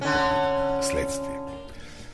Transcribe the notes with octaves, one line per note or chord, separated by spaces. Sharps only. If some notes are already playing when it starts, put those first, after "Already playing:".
D3 C#4